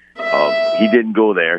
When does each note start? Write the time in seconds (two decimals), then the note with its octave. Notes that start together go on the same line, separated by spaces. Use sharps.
0.18 E5